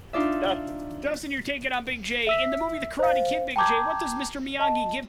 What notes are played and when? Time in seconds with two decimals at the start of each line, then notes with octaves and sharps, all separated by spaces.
0.13 D4 D#4 F4 D5 E5
2.27 E5 E6 B6
2.99 C5 F5
3.56 G5 A5 A#5 D6 G6 G#6
4.60 D#5 A5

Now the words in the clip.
Dustin. Dustin, you're taking on Big J. In the movie The Karate Kid, Big J, what does Mr. Miyagi give